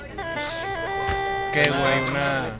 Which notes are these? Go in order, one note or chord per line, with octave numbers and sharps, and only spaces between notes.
G4
E4
D4
E4
G4
E4
G4
C5